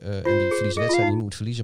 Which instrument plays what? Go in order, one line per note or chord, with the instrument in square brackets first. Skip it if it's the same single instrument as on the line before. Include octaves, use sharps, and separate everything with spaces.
[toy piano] F4 [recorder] C5
[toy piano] G#4
[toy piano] G#4 [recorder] D#5
[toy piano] F4 [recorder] F5
[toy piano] D#4